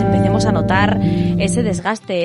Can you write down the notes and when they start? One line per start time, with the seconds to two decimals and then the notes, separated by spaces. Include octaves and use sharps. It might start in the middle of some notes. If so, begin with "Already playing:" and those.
Already playing: A1 F3 G3 A#3
0.08 G2
0.40 A#3
0.71 G2
1.03 F3